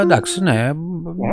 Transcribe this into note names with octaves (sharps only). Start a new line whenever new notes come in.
F4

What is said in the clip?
Εντάξει, ναι. ναι.